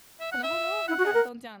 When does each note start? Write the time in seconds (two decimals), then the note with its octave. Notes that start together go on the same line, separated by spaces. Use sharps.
0.20 E5
0.32 F#5
0.43 E5
0.88 E4 F#5
0.97 F#4
1.05 G#4
1.14 A#4